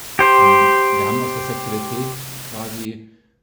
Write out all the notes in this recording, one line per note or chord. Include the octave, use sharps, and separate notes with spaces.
G4 C5